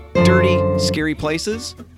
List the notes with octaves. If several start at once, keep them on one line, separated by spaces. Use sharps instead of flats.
F#2 D3 F3 C5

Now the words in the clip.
dirty, scary places,